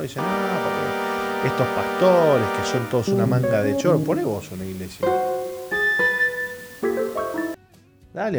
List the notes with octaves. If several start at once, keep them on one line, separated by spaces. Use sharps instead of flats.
G3 A#3 B3 D#4 G4 D5
G3
C3
C#5
C#4
D#3
F#4 C5
G#4 A6
B4
A#3 F4 G4 A4 G#6 B6
A4 C5
D#5 E5 C#6 E6 G6
D#4 E4 A6